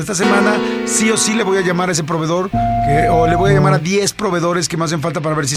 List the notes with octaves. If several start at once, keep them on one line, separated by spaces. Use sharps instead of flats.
A3 B3 F#4 A#4
F1 A2 A#3 F5
D3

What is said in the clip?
Esta semana sí o sí le voy a llamar a ese proveedor, o le voy a llamar a 10 proveedores que me hacen falta para ver si